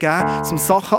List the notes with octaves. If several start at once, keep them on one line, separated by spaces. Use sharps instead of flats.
D2